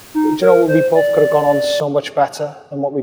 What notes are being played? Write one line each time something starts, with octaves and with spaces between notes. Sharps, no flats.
D#4
A#4
C5
D5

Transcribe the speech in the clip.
Do you know we both could have gone on so much better than what we